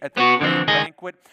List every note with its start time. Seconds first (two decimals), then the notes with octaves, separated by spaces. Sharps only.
0.17 B3 F#4
0.41 D3 E3 F3 C4
0.68 C#2 D#3 G#4 D#5